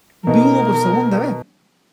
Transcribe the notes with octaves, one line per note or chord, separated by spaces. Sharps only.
B2 A3 D#4 A#4